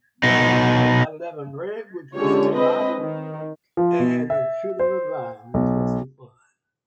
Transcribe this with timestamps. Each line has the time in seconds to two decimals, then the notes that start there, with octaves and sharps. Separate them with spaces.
0.23 B2 D#4
2.15 D3 G#3 C#4 F4 G4 C#5
2.52 C4 B4 D#5
2.98 D#3
3.77 F3
3.99 B2
4.30 E5
4.79 C5
5.54 B1